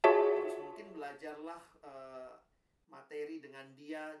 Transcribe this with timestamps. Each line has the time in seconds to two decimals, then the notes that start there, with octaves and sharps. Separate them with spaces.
0.04 F4 F#4 G#4 C#5 E5 A5